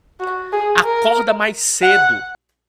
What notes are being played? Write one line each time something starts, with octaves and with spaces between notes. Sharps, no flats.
F#4
G#4
A#4
F#5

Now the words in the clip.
Acorda mais cedo.